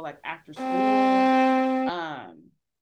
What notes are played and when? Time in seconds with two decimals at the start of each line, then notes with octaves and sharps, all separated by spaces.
0.62 C4